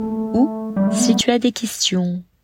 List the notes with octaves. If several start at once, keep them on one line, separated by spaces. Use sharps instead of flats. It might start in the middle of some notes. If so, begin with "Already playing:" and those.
Already playing: A3
G3
A3
B3